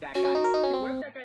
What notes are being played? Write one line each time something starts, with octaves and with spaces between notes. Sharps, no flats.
C#4 F#4
C#4
D#4
A#4
D#4
C#4
C4